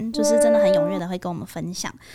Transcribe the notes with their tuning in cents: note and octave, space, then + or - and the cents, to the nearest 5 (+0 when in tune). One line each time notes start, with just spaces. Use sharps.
D4 +0